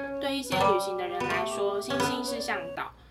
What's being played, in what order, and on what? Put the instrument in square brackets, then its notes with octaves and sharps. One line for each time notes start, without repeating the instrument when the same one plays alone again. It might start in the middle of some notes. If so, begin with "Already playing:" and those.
Already playing: [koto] C#4
[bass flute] C#5
B4
[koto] F#3
[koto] G3 [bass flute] G4
[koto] B3
A3
C#4
[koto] B3 [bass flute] A4
[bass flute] B4
C#5
D5
C#5